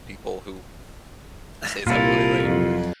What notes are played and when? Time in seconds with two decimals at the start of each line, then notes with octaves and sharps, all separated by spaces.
1.87 C2 A#2 E4 F4 A4 A#4
2.44 F2 F#3